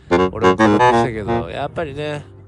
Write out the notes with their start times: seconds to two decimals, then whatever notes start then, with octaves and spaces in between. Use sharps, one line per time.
0.11 F2
0.18 F#2
0.43 F#2
0.59 A2
0.67 G#2
0.79 B2
0.92 A#2
1.27 A#2